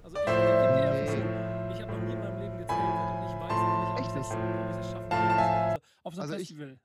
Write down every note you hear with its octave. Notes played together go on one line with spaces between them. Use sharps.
D5
A2 F3 C5 E5
A2 F3
A2 F3
A2 F3 G#5 B5
A2 F3 A5 C6
A2 F3
A2 F3 F5 A5
A5
E5 G#5